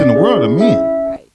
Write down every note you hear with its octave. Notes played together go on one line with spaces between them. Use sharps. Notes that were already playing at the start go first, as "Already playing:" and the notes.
Already playing: C#4 D5
G#4
E4
C#4 E5
C#4